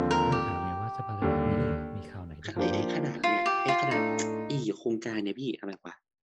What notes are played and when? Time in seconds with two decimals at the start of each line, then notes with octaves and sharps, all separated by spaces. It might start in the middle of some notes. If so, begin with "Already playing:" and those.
Already playing: D#2 D3 F3 C4
0.11 A#4
0.32 G4
1.22 D#2 D3 G3
2.56 F3 A#3 D4 G4 C5
3.24 F4
3.46 G4
3.68 F4
3.91 A2 A3 D4 D#4